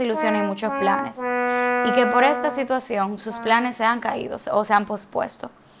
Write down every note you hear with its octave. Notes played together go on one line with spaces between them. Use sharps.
D#4
C#4
B3
A#3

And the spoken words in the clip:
ilusiones y muchos planes. Y que por esta situación sus planes se han caído o se han pospuesto.